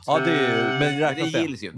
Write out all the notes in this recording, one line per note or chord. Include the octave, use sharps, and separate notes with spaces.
C3 F#5